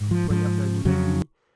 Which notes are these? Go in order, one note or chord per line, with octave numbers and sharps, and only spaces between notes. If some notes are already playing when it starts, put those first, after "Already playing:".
Already playing: G#2
F3
G#2 F3
F2 C#3 F#3